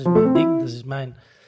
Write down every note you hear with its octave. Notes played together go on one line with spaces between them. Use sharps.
F3
A3
C4
E4